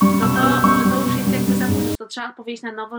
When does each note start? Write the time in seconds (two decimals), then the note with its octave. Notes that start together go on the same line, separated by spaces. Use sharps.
0.01 G3 C#6
0.22 B2 E6
0.36 G6
0.43 B3 E6
0.64 G3 C#6
0.85 G3
1.06 B2
1.26 G3
1.48 G3
1.68 G#2